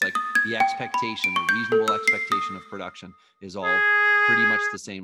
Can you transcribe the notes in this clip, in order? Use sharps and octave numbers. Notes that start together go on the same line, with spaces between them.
A6
D#6
G#6
G5
B5
D7
C#6
G6
A4
E6
C7
D#6
G#4